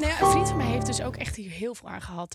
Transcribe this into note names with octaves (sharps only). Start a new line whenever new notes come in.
D2 A2 G4 C#6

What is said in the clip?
Nou ja, een vriend van mij heeft dus ook echt hier heel veel aan gehad.